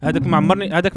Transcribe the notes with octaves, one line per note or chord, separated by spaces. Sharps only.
B3
C#4
C3
G3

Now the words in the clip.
هذاك ما عمرني هذاك